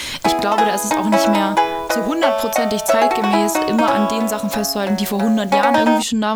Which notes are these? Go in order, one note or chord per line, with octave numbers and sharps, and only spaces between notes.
B3 E4 G#4
A4
E3 E4 G#4
G#3 D#4
C#4 E4
E3
D#4
E3 G#4 B4
E3 B4 D#5
A3 C#5 E5
A3 D#5 F#5
B3 C#5 E5
G#4
F#4 A4
B2 F#4
E4 G#4
F#3 D#4 F#4
D#4
B2 C#4 E4
B3
C#3
F#3
C#3
B3 C#4
C#4
D#4
D#3 D#4